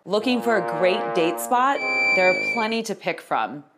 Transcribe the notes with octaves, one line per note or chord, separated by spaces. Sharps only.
A#2
C#2 G#3 C4 D7
G#1